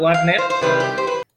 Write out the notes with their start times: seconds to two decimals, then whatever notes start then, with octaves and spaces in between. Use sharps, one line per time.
0.14 F5
0.38 C5
0.50 C5
0.61 C3 D#3 G3 C4 B4
0.80 G4
0.98 C5
1.07 B4